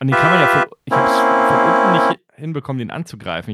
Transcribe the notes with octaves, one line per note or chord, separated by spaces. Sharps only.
F4 G4 B4 E5
A#3 C4 C#4 E4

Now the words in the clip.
Und den kann man ja von, ich habe es von unten nicht hinbekommen, den anzugreifen.